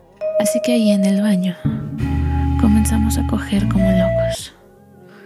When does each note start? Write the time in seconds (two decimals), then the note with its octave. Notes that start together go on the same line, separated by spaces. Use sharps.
0.21 D#5
1.65 D3 A3 C#4
2.00 D#2 B2 C#4
3.58 A#1 A3
3.77 E5